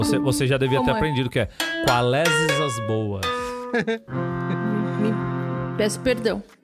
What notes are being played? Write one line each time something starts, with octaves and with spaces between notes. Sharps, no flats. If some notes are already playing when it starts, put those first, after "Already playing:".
D4
A5
E4
F6
A#4
C#5
B3
C3 F3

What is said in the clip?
você, você já devia Como ter é? aprendido que é qualeses as boas. Me, me- peço perdão.